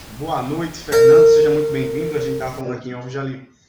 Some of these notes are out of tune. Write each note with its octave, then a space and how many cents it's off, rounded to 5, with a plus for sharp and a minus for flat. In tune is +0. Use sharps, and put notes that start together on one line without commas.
A#4 -30